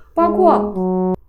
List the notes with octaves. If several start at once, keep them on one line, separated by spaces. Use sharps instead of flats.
G#3
F#3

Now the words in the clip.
包括